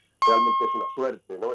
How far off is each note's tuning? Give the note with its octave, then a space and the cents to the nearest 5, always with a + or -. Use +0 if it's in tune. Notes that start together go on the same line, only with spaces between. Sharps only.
C6 +45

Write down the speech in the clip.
realmente es una suerte, ¿no?